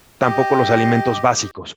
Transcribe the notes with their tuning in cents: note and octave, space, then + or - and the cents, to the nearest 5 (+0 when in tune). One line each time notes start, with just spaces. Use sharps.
G4 +0 D#5 +0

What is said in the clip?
tampoco los alimentos básicos.